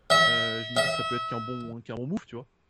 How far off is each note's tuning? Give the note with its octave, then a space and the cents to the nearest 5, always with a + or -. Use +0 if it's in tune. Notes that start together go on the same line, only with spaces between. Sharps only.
E5 -35
E5 -30